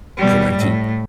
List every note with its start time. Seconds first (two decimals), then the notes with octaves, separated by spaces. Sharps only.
0.18 B2 G3
0.57 A2